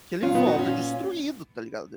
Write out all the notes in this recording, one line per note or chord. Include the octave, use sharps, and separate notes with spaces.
A#2 F#3 C#4 F4
B3 D#4
D#4 F#4
A#2 C#4 F4